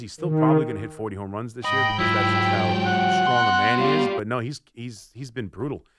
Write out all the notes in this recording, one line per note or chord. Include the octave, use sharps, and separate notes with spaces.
D#3
G#2 D#5 G5 B5
F#3 E4 F4
F#5
B3 C6
G3 F4